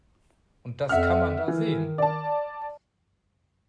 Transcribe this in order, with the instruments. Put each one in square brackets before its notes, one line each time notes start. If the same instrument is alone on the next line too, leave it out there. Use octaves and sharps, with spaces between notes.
[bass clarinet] F2 [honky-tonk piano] E5 F#5 F6
[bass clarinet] D#3 [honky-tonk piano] E3
[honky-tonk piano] D5 A5